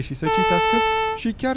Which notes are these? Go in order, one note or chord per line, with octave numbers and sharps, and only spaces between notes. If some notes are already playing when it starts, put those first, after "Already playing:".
A4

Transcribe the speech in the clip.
și să citească și chiar